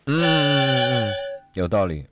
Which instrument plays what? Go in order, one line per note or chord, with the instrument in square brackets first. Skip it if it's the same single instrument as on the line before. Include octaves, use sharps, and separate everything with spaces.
[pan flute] C#5 [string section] G5 F#6 A6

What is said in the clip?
嗯嗯嗯嗯，有道理。